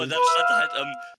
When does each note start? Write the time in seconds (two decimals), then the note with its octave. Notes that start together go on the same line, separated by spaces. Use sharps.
0.15 B4
0.27 E5
0.39 F5